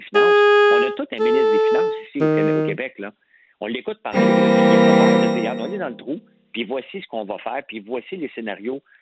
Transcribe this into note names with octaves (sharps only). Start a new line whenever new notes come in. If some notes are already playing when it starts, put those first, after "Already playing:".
G#4
A4
D#3
E3 G3 A#3 C4 A#6